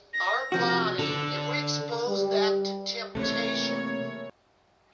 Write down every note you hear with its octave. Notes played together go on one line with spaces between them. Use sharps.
A#6
C3 F3 F#4
D3 A4
G3
C3 E3 A3 A#3 C#5